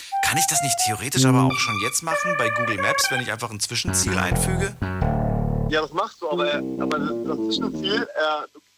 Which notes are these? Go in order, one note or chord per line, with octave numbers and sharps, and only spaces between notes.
G5
G5
F5
F#5
C3
D6
D5
C#5
G5
F#2
F#2
E1
F#2
D1
F3
C2
C2
E1
A#2
C2
A2
F1
D#2
C#2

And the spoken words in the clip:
Kann ich das nicht theoretisch aber auch schon jetzt machen bei Google Maps, wenn ich einfach ein Zwischenziel einfüge? Ja, das machst du, aber, aber das, das Zwischenziel, äh, du,